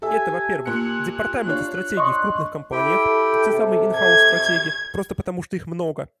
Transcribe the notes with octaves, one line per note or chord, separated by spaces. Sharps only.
G4 A4 E5 G#5 A5 E6
A#2 F#6 C#7
D4 F4 C#5
D#5 C6 C#6
E4 G4 A4 G5
C3
G#6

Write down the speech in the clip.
Это, во-первых, департаменты стратегии в крупных компаниях, те самые in-house стратегии, просто потому что их много.